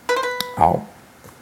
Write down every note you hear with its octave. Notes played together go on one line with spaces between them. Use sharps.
B4
C5
B4